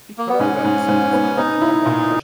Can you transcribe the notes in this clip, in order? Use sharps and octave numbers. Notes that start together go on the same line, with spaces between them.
A#3
B3
G#2 C#4
G#2
G#2
B3
B3 D#4
E4
A#2